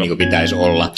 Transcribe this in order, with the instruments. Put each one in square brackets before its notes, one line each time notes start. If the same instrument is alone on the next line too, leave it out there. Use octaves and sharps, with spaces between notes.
[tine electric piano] F#2 B3 C#4 G#6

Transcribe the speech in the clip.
niin kuin pitäisi olla.